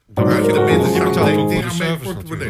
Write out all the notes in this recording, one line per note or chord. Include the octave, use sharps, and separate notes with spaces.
G#2 F#3 D5
A#4
F#4
F#2 F3 G#3 G#4
F#4
G#2 D#3 G#3 G#4